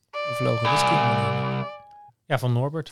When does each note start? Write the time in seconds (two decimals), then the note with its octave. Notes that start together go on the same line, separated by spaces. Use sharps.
0.14 D5
0.65 C2 G#5